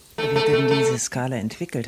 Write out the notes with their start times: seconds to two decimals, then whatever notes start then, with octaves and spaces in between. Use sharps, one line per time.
0.18 A3
0.36 A3
0.53 A3
0.71 A3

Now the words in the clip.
Wie hat er denn diese Skala entwickelt?